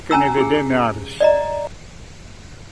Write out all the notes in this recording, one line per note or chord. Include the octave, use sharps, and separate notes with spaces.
C#4 G#5 A#5 E6
G4 G#4
D5 D#5 A#5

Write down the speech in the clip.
că ne vedem iarăși.